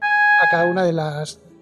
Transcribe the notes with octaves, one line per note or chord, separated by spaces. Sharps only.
G#5